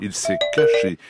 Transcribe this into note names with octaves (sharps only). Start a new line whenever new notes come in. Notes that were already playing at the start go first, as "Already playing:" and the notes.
E5
D5
A#4
D5